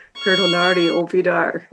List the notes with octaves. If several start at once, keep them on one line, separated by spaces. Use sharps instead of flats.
C#6 F6